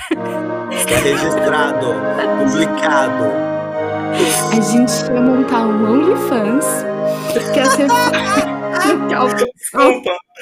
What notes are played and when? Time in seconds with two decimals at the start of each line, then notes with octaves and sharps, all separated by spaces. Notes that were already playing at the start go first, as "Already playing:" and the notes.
0.14 A#2 F#3 A#3 D#4
0.65 A#2 F#3 A#3 D#4
1.16 F2 C#3 G#3 C4 D#4 D#5
1.29 D#5
1.42 G#4
1.54 A#4
1.67 F2 C#3 G#3 C4 D#4 D#5
1.77 C#5
1.84 C5
2.02 C#5
2.18 C#3 G#3 C4 D#4 D#5
2.70 C#3 G#3 C4 D#4
3.21 G#2 D#3 A#3 D#4
3.72 G#2 D#3 A#3 D#4 F#5
4.23 F2 D#3 G#3
4.75 F2 D#3 G#3 D#5
4.88 C#5
4.96 A#4
5.01 C5
5.14 A#4
5.26 A#2 F3 A#3 C#4 G#4
5.77 A#2 F3 A#3 C#4
6.29 C3 D#3 G#3
6.42 A#4
6.55 C5
6.63 D#5
6.67 C#5
6.80 C3 D#3 G#3 D#5
7.32 G#2 D#3 G#3 C4
7.83 G#2 D#3 G#3 C4
8.25 F#5
8.34 C#3 G#3 C#4 F5
8.47 F5
8.60 D#5
8.72 F#4
8.85 C#3 G#3 C#4 G#4